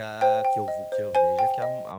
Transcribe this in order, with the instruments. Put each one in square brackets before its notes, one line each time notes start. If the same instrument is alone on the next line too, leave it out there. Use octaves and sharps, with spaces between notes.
[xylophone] C5 G5
G5
D#5
C5
C5 G#5
G5
D#5